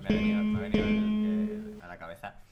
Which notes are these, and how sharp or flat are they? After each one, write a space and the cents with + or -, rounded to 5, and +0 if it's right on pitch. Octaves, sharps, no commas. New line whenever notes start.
G#3 +40
G#3 +40